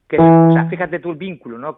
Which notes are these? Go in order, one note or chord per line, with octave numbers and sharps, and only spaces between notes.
E3